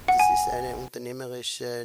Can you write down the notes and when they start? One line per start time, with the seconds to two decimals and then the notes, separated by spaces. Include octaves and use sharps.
0.08 F#5
0.19 G#5